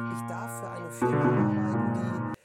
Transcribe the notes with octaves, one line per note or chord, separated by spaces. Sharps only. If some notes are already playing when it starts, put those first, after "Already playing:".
Already playing: A#2
B2
D3
B2
G#2
A#2